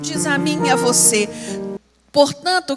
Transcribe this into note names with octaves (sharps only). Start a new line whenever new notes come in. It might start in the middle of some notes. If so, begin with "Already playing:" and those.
Already playing: D3
F3
F3
F3 A#4
D#4
A#3
A#3
G3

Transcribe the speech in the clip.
diz a mim e a você: Portanto,